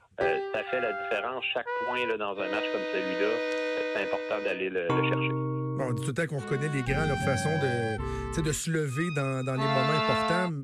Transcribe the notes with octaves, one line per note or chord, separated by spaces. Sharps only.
G4
F5
B4
D#4 B4
C3 D#4 A#4 C#6
G#3 F#4 A4
F#1 F3 A3 B3 G#4 G5
G2 C#3 C#5
F4 B4 D#5
G1 C2 A#3 G4 A4 C6
D#6
A3 F5 A5 E6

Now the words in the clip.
Euh, ça fait la différence. Chaque point là, dans un match comme celui-là, euh, c'est important d'aller le, chercher. On dit tout le temps qu'on reconnaît les grands, leur façon de, de se lever dans, dans les moments importants.